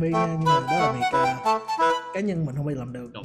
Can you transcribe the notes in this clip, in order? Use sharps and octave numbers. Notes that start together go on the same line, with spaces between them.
A3 G5
E4 B4 B5
G5
A3 F#5
F#5
E4 B4
G5
A3 A5
A5
E4 B4
B5